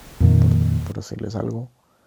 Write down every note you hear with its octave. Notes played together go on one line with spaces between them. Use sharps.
F2 A#2 D#3